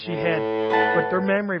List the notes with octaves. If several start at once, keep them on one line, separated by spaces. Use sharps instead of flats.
A2
B4 F#5 A5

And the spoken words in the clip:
she had but their memory